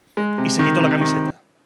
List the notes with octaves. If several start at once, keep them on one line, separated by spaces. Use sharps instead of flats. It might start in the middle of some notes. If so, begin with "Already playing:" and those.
G#3
C3
D#3
C3
D#3